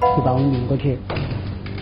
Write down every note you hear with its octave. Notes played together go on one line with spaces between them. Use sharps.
B4 D#5 F5 F#5 B5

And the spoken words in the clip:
就把我们领过去。